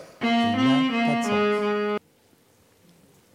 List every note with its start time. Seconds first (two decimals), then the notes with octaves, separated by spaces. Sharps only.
0.21 A#3
0.56 C4
0.92 A#3
1.27 G#3
1.61 G#3